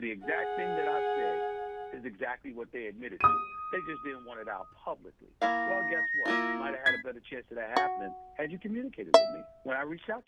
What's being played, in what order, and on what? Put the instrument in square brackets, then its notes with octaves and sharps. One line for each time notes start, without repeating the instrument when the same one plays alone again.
[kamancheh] G#4 F#5
[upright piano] D#6 D#7
[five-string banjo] A#3 E4 F5 [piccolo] A#6
[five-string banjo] A#3 E4 F4
[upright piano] G#6 B6
[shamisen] F#4
E5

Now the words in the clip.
the exact thing that I said is exactly what they admitted to. They just didn't want it out publicly. Well, guess what? You might have had a better chance of that happening had you communicated with me when I reached out